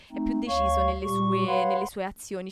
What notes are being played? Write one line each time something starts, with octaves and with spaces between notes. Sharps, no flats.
A3 C4 D#4
D2 C#5 F5 C#6
A#2 G3 G4 C#6
B4 C#5 F5 F#5 B5 C6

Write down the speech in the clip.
è più deciso nelle sue, nelle sue azioni.